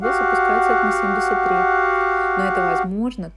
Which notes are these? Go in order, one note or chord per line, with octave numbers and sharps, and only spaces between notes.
F#4 G4 F5 F#5